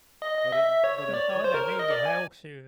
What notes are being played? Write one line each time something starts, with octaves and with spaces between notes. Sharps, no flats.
D#5
D#5
E5
C#5
C#5
D5
C#5
C5
A#4
A#4
D#5
D5
G#5